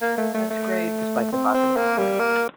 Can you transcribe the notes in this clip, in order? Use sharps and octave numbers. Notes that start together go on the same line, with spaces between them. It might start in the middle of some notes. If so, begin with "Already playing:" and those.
A#3
A3
A3
A3
C4
C4
A#3
G3
A#3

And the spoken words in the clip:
That's great. despite the positive. Right.